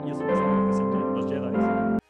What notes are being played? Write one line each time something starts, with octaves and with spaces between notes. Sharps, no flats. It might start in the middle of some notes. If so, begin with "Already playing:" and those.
Already playing: F2 D3 F3 C4
A4
G2 G3 C4 C5
G2 G3 C4
G2 F3 A3 C4 F5